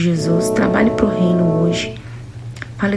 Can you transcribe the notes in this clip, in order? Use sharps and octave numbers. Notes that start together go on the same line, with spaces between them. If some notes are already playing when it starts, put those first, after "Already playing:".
B1 A3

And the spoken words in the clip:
Jesus, trabalhe para o reino hoje. Fale